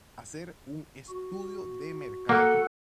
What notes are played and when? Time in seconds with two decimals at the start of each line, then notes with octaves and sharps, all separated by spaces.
1.09 F#4
2.29 A#3 A4 F#5